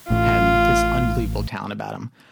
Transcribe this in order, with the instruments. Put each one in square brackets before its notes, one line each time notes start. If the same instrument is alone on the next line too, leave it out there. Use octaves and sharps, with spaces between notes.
[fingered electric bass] A1 A2 [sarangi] F4